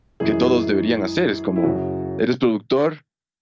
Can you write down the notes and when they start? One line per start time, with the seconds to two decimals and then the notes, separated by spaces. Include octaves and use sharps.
0.20 F#2 E3 G#3 G#4
1.56 E4
1.63 F#2 C#3 F#3 F#4